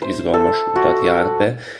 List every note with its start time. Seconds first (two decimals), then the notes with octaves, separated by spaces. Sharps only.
0.02 C5
0.34 A4
0.76 F#4